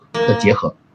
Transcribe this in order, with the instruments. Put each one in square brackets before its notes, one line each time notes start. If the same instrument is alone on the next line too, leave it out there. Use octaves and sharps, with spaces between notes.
[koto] A#3